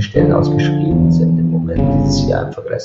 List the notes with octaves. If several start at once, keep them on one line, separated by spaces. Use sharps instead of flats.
D3 F3
E2
G1 C#3